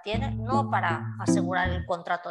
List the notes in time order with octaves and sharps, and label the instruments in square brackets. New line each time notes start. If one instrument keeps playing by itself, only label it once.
[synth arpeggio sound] C2 [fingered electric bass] A2
[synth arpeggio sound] A#2 A3
A#2
F3 C4 E4
[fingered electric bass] E2 [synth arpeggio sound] A#2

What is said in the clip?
tiene, no para asegurar el contrato